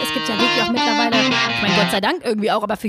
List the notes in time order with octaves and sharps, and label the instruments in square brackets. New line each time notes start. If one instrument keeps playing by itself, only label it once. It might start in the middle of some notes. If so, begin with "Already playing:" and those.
Already playing: [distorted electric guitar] D#3
[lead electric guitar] F4
D4
[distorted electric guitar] D3 [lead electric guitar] C4
[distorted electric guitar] C3 [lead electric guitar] A#3
[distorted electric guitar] A#2
[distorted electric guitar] C3 [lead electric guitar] F3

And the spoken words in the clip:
Es gibt ja wirklich auch mittlerweile, ich meine, Gott sei Dank irgendwie auch, aber für